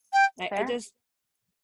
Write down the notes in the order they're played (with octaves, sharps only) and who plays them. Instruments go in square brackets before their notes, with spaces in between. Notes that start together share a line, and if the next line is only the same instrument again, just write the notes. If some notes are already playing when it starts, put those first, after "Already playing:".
[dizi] G5